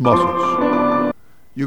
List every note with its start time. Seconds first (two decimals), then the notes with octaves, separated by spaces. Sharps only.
0.05 D6
0.13 F3 C6
0.43 D6
0.58 B3 D4
0.73 D6
0.92 D6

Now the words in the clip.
muscles. You're